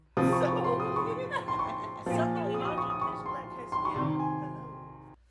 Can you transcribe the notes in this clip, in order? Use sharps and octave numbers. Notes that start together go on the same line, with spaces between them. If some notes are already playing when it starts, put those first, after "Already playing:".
C3 F3 D#6
C#6
C#6
C6
D#6
C#6
C6
C#6
A#2 F3
D#6
D#6
C#6
D#6
C#6
C6
C6
C#6
C3 D#3 C6
G#5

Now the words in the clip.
So somebody, mind you, pitch black has yelled hello.